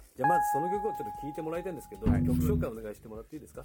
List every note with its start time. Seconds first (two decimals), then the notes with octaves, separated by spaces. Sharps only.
0.24 G#5
2.06 G1 E2